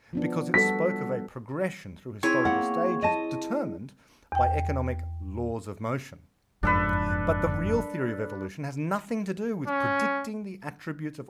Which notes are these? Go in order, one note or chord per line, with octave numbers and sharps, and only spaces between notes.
F3 B3 D4
G3 F#4 A4 B6
C4 E4 G#4 C#5
A#3 F#5
D#5 A5 A#6 D#7
E2 G5
F#1 F2 G#2 D4 A4 B4
C#4